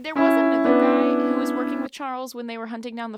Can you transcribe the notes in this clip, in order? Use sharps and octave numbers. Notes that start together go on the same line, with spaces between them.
C#4 E4
B3 D4